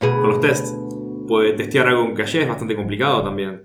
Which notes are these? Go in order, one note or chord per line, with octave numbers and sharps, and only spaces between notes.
D2 B2 G#4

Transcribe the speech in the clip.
con los tests. Puede testear algo en caché es bastante complicado también.